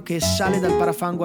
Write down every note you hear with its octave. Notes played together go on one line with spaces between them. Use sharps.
F#2 E5
C#3 F#3 B4
F#4
D#2 G#4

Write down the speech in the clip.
che sale dal parafango